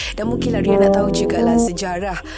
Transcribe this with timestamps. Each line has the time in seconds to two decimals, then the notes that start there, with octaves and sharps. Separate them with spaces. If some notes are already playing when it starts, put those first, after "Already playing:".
0.22 F1
0.66 G3
0.98 E2
1.37 A#3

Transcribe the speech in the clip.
Dan mungkinlah Ria nak tahu jugalah sejarah